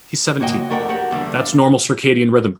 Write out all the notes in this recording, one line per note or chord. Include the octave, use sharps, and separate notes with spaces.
C#2 A#3 F#4 D#5 G5
F2 A3 A#4 D5 F#5 G5
F#4 G4 A#4 F#5
E2 D3 G3 D4
F5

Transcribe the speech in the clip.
He's 17. That's normal circadian rhythm.